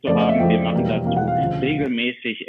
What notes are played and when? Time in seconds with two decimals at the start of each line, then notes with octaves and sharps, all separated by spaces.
0.07 F2 C#3 F3 A3 D5
0.18 D#5
0.29 E5
0.39 F2 C#3 F3 A3 G5
0.72 E2 B2 G3 A#3
1.06 E2 B2 G3 A#3 F5
1.17 F#5
1.28 F5
1.38 D2 C#3 F3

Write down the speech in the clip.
zu haben. Wir machen dazu regelmäßig